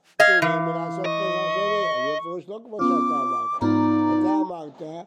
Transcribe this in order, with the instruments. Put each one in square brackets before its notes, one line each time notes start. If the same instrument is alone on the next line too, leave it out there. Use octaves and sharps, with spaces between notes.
[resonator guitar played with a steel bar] D#5 F5 [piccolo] G#6
[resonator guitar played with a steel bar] E3 [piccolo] F5
[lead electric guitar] D#5 [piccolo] C#6
[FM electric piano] B3 C#4 F4 [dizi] D6
[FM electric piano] G#2 B3 F4 [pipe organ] D#4 [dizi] D5